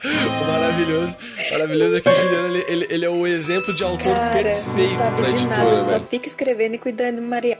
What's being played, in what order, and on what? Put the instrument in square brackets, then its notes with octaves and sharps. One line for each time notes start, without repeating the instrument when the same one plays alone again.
[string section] E2 A2 C4 D#5
[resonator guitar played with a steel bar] C5 C#5
[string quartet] E6
E2
G2 B2 D3
[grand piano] A3 F4 F#4